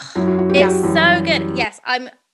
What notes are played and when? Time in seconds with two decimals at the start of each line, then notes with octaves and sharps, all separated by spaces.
0.16 F#2 F#3 E4
0.27 F#4
0.38 F#4
0.50 G4
0.57 F#4
0.66 G4
0.83 F#2 E3 G3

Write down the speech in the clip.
Oh, it's yeah. so good. Yes, I'm